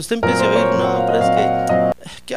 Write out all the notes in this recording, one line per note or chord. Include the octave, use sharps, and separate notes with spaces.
A#2 F#3 C4 A#4
C5
C#5
A#2 F#3 C4
F#5
F5
D#5
A#2 F#3 C4 F5
F#5
A#2 F#3 C4 D#5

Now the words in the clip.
usted empiece a oír, no, pero es que qué